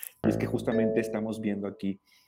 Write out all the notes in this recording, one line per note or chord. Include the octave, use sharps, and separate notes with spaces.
A1
A4 C#5 E5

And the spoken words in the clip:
Y es que justamente estamos viendo aquí,